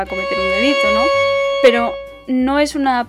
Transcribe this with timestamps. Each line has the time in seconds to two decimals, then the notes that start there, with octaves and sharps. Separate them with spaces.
0.12 C#5 C#6